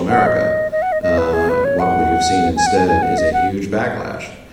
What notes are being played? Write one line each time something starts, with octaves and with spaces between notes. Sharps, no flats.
F#5
D#5
D#5
F#5
D#5
D#5
B4
G#4
B4
C#5
F#5
G#5
F#5
G#5
G#5
F#5
D#5
F#5